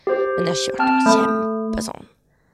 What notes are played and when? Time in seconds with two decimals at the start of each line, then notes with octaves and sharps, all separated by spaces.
0.07 G4 C5
0.79 C4 G5 A5 F6
1.06 A3